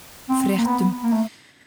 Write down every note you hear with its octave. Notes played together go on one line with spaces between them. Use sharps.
C4
A#3
B3
A#3
A3